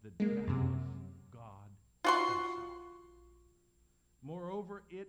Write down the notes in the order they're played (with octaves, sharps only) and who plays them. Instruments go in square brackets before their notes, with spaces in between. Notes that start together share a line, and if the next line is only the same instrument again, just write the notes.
[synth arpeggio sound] G#3 A#3
F#2 C3
[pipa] F4 F#4 C6